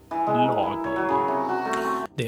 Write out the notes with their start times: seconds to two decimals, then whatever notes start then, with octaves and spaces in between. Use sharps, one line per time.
0.11 E3
0.27 G#3
0.43 A#4
0.63 E4
0.84 C#5
0.96 F#3
1.09 C#3
1.28 C3
1.49 F#4
1.65 A3
1.84 C4